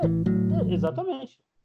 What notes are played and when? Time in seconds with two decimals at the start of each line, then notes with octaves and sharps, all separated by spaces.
0.02 A1 E3
0.26 A2 F#3
0.50 A1